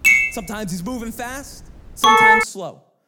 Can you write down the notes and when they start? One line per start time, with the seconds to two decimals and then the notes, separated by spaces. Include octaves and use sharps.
0.05 C7 C#7 E7
2.04 A4 A#4 C#6